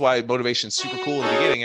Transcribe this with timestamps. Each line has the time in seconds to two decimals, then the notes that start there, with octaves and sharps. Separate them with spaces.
0.80 F#4
1.21 C#4 D#4 F#4 G#4 A4 C#5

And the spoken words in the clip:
why motivation is super cool in the beginning